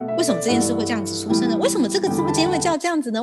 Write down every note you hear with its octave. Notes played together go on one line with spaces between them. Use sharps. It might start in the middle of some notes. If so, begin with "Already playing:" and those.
Already playing: B2 A3 F#5
E5
D5
G2 E3 A3 F#5
A2 E3 G3 B3
E2 D3 G3 G5
B5
A5
G5
F#5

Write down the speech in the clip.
为什么这件事会这样子出生呢？为什么这个字会今天会叫这样子呢？